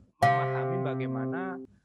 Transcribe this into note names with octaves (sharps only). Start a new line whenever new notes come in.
C3 F5